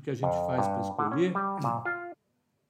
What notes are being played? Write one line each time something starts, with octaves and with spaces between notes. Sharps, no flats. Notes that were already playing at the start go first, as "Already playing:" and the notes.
F2
G2
D3
C#4
G3
A#2
F4